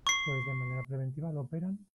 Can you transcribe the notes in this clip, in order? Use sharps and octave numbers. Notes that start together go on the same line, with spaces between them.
C#6 C7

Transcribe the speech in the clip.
pues de manera preventiva lo operan.